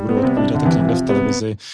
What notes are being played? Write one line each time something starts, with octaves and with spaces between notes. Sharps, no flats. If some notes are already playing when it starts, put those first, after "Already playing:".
Already playing: G3
B3
C4
C3 B3
D4
D3
C3 E3
E3
F3
G3 B3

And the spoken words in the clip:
budou odpovídat tak někde v televizi.